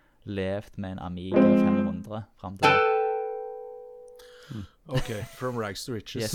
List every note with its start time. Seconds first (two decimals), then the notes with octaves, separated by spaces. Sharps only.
1.32 F3 G#3 C4
2.63 A4 B4 G5 A5